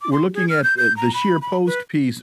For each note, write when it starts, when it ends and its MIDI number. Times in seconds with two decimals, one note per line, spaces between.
0.01 0.10 86
0.12 0.26 84
0.34 0.46 68
0.50 0.62 89
0.64 0.75 91
0.78 0.95 91
0.97 1.11 82
1.14 1.38 83
1.42 1.57 83
1.67 1.79 71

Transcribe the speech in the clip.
we're looking at the sheer post piece.